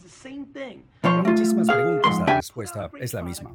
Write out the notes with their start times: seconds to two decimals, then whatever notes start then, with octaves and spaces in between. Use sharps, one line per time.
1.04 B1 F3 C#5 C6
1.25 A3 F4
1.69 G#4 F5
2.04 F2 G#2 C6
2.27 C#3 D4 G4 E5 G5 G#5